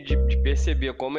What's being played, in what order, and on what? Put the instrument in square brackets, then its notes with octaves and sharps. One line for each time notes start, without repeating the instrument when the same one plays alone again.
[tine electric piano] C2